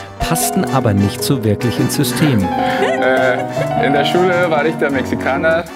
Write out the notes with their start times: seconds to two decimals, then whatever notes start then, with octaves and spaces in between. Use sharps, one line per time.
0.20 B3 F5
0.32 F#5
0.40 G#3 F5
0.60 B2
0.80 B3
1.00 B2
1.19 G#3
1.40 G#3
1.59 B3
1.79 B2
1.99 B2
2.18 C4
2.38 B2
2.44 G#5
2.51 G5
2.58 C4 F#5
2.78 G3 F#5
2.97 C4 G5
3.17 B2 F5
3.37 D#4 F#5
3.57 D3 E5
3.71 F#5
3.76 A#3 F5
3.90 F#5
3.96 D#4 F5
4.17 F#3 F#5
4.36 D3
4.56 A#3
4.76 D#4
4.95 F#2
5.15 F#2
5.35 F3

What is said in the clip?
passten aber nicht so wirklich ins System. Äh, in der Schule war ich der Mexikaner